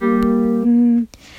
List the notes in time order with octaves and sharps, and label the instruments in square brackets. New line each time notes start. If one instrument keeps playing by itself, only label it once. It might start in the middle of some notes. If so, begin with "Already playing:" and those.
Already playing: [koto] G3 [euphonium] A#3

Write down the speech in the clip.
うん。